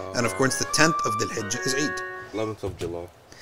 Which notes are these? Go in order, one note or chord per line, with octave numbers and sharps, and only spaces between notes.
E2 G2 A3 B4 D#5 C6
E2 F4 C#5
D6
F#4 A#4 C5 D#5 F#5 A#5
F#4 C#5
C#6